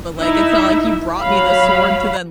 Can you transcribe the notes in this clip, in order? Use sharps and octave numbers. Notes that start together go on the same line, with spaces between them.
D#4 E4 E5
F#3 F5 B5